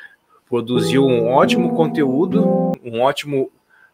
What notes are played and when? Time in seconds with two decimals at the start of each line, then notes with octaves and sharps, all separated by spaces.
0.75 E3 G4 G#4
1.43 A#3 B3
2.32 F3 G3 C4